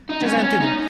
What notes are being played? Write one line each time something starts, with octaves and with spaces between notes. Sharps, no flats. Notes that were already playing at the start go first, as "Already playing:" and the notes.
D#4
B3
C#4
B3
C#4
D#4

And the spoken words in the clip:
Čez en teden,